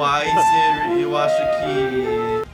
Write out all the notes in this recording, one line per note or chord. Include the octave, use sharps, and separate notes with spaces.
A5
F4
D#5 F5
G4
A4